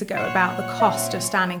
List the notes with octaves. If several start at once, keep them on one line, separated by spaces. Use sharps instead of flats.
A#2 C5 C#5 F#5
C4 C#4 C#5 E5 E6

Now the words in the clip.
ago about the cost of standing